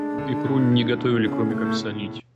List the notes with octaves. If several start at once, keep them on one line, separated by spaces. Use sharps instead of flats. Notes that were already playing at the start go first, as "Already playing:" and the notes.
Already playing: G#3 A3 D4
D3
A2
A2
B2
C#3 C#4 D4
A3
A2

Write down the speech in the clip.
икру не готовили, кроме как солить.